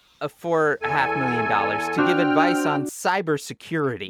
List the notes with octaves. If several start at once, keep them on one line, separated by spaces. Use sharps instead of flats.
E2 A4 G#5
C4 D4 F4 F#4 G5 F6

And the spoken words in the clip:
for a half million dollars to give advice on cybersecurity.